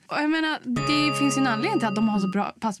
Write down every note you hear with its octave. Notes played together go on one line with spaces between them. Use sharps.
C#3 G#3 D#6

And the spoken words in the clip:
Och jag menar, det finns ju en anledning till att de har så bra, pass